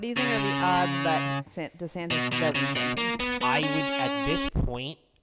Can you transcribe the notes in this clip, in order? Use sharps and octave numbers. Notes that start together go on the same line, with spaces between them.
C#3
B2
B2
C#3
B2
A#3
B3
B3
C#4